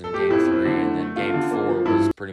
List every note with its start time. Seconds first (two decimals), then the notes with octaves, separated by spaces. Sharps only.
0.04 A4
0.13 A3 G4
0.30 F2 E4
0.47 C4
0.65 D3
0.82 A3
1.00 A3
1.16 D3 F4
1.34 D3
1.51 A#3
1.69 F3
1.86 G2 E4